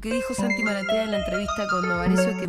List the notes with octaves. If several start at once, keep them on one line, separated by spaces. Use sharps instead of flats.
C5
G3
C7
F6
E5
D#5
F6
D#6
F6
A4
F#3
C#5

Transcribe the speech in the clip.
que dijo Santi Maratea en la entrevista con Novarecio que